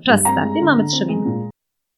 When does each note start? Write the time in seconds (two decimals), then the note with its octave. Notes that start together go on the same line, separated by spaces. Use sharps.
0.09 G2
0.25 C4 A#5
0.43 G#3
0.60 D3
0.76 D3
0.93 C4
1.09 G#3
1.25 A#2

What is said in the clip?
Czas start i mamy 3 minuty.